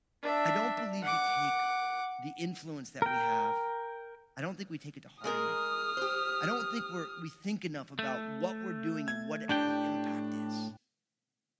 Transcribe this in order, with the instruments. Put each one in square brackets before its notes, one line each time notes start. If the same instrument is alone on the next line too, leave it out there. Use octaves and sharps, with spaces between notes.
[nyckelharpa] D4 E5
F#5 D6
[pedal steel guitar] A#4 G5
[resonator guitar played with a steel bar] G#3 G#4 A#4 [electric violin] D#6 F6
[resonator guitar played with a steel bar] G4 C5
[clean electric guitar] A3
[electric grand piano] G#6
[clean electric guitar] A2 G4 G5 [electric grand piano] D4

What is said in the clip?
I don't believe we take the influence that we have, I don't think we take it to heart enough. I don't think we're, we think enough about what we're doing and what the impact is.